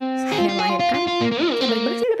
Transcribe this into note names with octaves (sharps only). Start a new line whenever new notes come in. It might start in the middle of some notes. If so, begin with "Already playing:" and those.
Already playing: C4
G#4
F4
F4
G#4
F4
F4
F4
F4
A#3
A#3
F4
A#3
C4
A#3